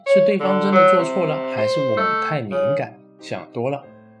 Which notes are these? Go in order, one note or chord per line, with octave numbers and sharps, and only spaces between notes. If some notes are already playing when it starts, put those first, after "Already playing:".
C#5
D3
F#3
C3
C5
A3
C#3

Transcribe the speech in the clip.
是对方真的做错了，还是我们太敏感，想多了？